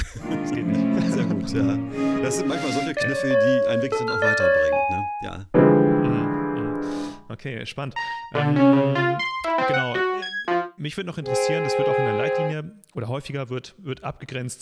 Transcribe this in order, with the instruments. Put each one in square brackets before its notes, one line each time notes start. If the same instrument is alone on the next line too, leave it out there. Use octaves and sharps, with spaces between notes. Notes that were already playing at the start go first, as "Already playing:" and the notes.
[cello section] D#3 G#3 A#3 D4 F4
C3 F3 G#3 A3 C#4 E4
F#2 A#2 A#3 C#4
D#3 E3 C#4 G#4 D#5
G3 C#4 F5
[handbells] D5
C#5
C#5
A4
F6
D5
C#5
G#5
[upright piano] D3 E3 F3 G3 G#3 C4
[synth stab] A#5
D3
C#4
C#3
F4
C6
E4
C4
F#5
F#4
G#6
F3
[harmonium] C4 G#4